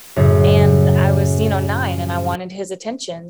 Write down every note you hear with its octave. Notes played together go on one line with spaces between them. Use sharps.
F#2 A2 C#3